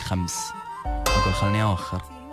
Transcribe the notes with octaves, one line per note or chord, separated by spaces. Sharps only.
C5